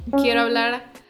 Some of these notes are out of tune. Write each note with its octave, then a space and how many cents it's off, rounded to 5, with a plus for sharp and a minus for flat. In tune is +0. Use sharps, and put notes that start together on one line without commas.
C#4 +0 C#5 +0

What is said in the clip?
quiero hablar,